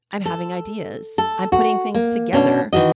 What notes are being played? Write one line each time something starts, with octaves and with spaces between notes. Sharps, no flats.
A4
A4
F#4
A#3
B2 C#4 D4
D#3 E3 F#4 D#5